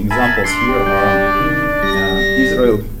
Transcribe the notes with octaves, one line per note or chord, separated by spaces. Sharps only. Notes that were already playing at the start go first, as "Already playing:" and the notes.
A#4 E5 G#5 A5 B5
D4 D5 C6
G4
G3 G5
C3 D#3
G3 A#6